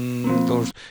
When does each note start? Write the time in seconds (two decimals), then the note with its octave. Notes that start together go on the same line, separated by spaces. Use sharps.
0.24 A#3
0.27 C4
0.29 F3